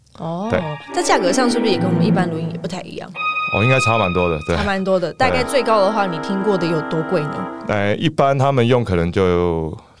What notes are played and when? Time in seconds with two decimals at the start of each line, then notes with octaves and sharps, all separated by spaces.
0.39 G#5 A#5 D6
0.85 C#4 D4 E4 G4 A4
1.25 B3 A#4 B4 G5
1.70 A2 E3 F3
3.18 D#6
5.26 C4 D4 E4 G#4 A#4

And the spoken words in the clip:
哦，对，在价格上是不是也跟我们一般轮椅也不太一样？哦，应该差蛮多的，对，差蛮多的。大概最高的话，你听过的有多贵呢？哎，一般他们用可能就